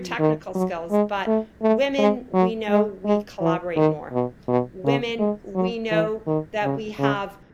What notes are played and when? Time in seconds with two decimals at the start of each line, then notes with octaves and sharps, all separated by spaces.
0.19 D#3
0.55 F#3
0.91 G#3
1.27 A3
1.62 A3
1.98 G#3
2.34 F#3
2.69 G#3
3.05 G#3
3.41 E3
3.77 D#3
4.12 B2
4.48 B2
4.84 C#3
5.19 G#3
5.55 F#3
5.91 E3
6.27 D#3
6.63 C#3
6.99 C#3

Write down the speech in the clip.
mm. technical skills, but women, we know we collaborate more. Women, we know that we have